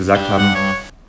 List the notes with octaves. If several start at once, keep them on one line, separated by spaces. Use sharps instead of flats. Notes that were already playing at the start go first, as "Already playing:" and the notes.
D4 G4
G2 F#5
C#5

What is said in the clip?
gesagt haben,